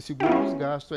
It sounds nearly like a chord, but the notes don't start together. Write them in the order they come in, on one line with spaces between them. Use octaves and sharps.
G4 E4 F4 B3 C#4